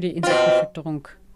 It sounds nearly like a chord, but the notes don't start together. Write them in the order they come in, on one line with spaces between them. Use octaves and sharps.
F4 C4 B2